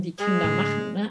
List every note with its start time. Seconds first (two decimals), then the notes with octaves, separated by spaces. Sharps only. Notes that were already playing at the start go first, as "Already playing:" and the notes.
0.20 G#3 G#4
0.44 A2 D3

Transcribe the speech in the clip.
die Kinder machen. Ne?